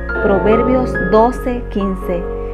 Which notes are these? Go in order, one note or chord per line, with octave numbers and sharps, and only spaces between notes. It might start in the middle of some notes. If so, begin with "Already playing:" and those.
C3 F3 A3 C4 A5
D2 D3 G3 C4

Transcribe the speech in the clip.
Proverbios 12:15.